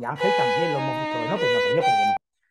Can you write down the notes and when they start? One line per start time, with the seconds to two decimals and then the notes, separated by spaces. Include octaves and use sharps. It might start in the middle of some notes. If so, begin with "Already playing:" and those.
0.18 B4 G#5
0.78 D#4
1.38 B4
1.83 G5